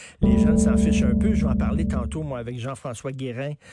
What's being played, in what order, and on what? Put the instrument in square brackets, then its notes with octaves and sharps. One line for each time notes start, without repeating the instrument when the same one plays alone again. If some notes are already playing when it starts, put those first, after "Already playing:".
[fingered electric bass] E1 C#2 G3 A3